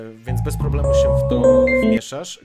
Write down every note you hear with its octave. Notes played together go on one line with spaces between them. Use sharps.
A1
C#2
C#5
C2
B3
C5
C7
A3